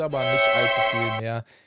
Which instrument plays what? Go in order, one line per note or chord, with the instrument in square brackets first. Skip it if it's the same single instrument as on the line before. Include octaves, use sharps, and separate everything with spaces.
[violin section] C#5 E5 G5 C6 C#7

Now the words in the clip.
aber nicht allzu viel mehr